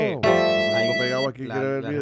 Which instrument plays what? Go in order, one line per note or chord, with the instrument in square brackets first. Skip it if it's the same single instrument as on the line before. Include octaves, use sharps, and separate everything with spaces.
[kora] F3 G3 A3 [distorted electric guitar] E5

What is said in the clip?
que pues si está todo el mundo pegado aquí, la, quiere ver el la video.